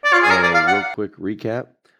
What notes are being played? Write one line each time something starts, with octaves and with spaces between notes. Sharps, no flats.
D5
F4
G#4
A#4
D5
F5
F#5